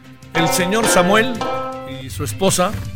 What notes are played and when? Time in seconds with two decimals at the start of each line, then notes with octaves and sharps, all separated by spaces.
0.35 F#3 C4
0.83 F3 A4
1.41 C4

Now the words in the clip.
el señor Samuel y su esposa